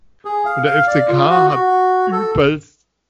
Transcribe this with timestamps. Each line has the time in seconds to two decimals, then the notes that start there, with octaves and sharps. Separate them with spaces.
0.25 G#4
0.45 F5
0.66 F5
0.87 D5
1.08 F4
1.29 F#4
1.50 F#4
2.12 A4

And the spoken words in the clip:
Und der FCK hat übelst